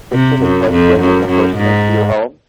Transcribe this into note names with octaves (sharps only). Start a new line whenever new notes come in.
C3
F#2
F2
F#2
F#2
G#2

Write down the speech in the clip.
kitchen, it's like bringing a person into your home.